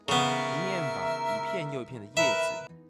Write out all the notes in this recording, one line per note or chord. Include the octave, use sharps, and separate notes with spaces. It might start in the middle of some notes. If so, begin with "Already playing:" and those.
C#3 B3 A#4 E5
A#4 B4 E5